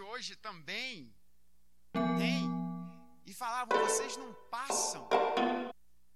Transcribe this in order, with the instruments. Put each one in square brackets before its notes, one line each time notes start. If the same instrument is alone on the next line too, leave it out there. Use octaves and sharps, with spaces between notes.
[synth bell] F3 B3 G#5
[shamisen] A4 B4
A5
A#4 F5 A5
B3 F4